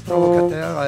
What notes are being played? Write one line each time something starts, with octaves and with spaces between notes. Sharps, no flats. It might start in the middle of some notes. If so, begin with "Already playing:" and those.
F3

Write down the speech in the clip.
Provocateur